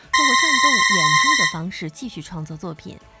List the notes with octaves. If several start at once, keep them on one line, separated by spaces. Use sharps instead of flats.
C6 A#6 B6